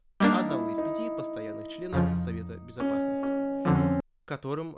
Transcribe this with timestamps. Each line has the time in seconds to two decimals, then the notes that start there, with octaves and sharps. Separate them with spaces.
0.20 G3 A#3 D4 D#4
0.49 E4
0.78 D#4
1.93 F2 C#3 F3
2.80 C#4
3.23 C#4
3.65 F2 D3 F3 C4
3.75 C#4